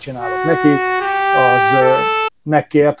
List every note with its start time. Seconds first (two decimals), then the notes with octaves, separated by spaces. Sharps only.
0.21 F#4
1.01 G4
1.82 A4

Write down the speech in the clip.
csinálok neki, az megkért,